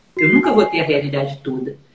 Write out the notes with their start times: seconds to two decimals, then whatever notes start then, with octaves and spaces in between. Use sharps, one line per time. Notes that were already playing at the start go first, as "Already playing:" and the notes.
0.17 F#4 C7
0.44 G#5